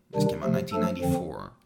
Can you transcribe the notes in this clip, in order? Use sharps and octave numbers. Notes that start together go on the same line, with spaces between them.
C3 D#3 G3 D4
C3 F3 A3
F3 A3 D4 A4
F2 D3 F3 C4